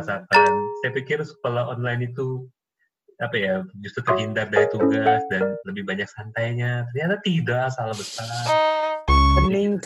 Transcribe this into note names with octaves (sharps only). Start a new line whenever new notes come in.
G#4 A#5 A6
F#4 C#5 E5 C6 D6 D#6
G#4 A#4 C#5 D#5 F5 G#5
C#4 E4 A4 C5
A4 F5 F#5
A#4 D5
D#4
C#2 C#6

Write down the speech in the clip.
rasakan. Saya pikir sekolah online itu apa ya justru terhindar dari tugas dan lebih banyak santainya. Ternyata tidak, salah besar. Pening sih.